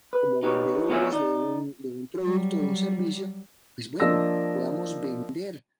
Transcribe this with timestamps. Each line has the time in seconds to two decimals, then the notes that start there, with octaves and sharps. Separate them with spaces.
0.13 B4
0.43 D#4 G4 B4 C#5
0.90 B3 F4 F#4 G#4 C#5 E5
1.12 D#4 D5
2.21 F#3 G3
4.00 F3 A#3 D4 D#5 E6 A#6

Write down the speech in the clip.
como vendedores de un, de un producto, de un servicio, pues bueno, podamos vender,